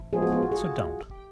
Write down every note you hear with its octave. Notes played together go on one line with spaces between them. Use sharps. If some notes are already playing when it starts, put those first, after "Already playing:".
F3 G#3 B3 G#4
F#4
F4
F#4
G#4